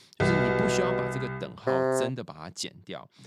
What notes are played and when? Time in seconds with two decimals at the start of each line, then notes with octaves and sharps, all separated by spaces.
0.20 C2 B2
1.67 C3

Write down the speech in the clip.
就是你不需要把这个等号真的把它剪掉。